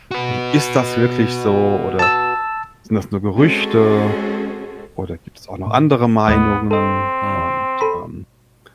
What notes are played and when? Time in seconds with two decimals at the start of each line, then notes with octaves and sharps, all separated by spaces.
0.11 F#4 B4
1.99 A5 E6
3.36 G#3 C4 C#4 F#4 G#4 A4
5.66 A2
6.28 D#2 G#3 B3 D#5
6.71 C4 A4 D#5
7.81 A4 B5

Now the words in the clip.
Also ist das wirklich so oder sind das nur Gerüchte oder gibt es auch noch andere Meinungen? Hm. Und ähm,